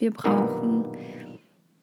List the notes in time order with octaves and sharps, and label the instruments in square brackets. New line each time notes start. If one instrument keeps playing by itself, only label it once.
[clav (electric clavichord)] B1 G2 A#2 D#3 A#3 B3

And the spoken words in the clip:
wir brauchen.